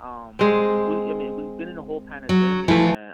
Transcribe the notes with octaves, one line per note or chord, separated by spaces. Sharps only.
G#3 C4
F#3
E3 F3 A3